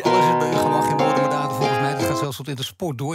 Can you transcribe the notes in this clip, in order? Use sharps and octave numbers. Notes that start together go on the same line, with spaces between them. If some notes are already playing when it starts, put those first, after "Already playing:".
B2 A#4 B4 C6
G#3 D#4
C4 C#5 F5
C4
G#4 D#5 F5 G5
E4 C5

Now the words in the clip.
Ja. Alles is bij u gewoon geen woorden maar daden volgens mij. Dat gaat zelfs tot in de sport door.